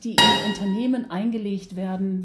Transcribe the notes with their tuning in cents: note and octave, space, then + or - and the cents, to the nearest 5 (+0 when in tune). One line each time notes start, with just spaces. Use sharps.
A#5 +35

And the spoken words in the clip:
die in Unternehmen eingelegt werden,